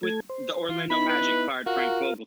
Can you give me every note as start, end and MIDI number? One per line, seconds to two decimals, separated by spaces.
0.03 0.20 57
0.03 0.20 69
0.03 0.20 92
0.30 0.66 72
0.69 0.88 52
0.69 0.83 65
0.90 1.48 59
0.90 1.48 63
0.90 1.48 64
0.90 1.06 83
1.09 1.45 71
1.66 2.14 65
1.66 2.01 66
1.66 2.14 70
1.66 2.14 77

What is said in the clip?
with the Orlando Magic fired Frank Vogel